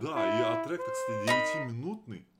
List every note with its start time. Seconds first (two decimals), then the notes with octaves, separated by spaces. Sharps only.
0.16 E4
0.79 C5
1.27 D#4 A#4 B5